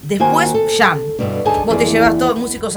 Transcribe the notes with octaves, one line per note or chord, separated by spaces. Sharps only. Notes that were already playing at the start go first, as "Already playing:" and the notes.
D#3 A#3 F#4 C5 G#5
A4
G2 B2 D3
D3 D#4 G#4 G#5 A5
F2 E3 A#3 G#4 D5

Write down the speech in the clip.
después jam. Vos te llevas todos músicos